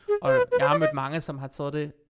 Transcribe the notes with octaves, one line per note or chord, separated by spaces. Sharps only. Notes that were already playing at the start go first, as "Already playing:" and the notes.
G#4
C5
B4
B4
C5
D5
D#5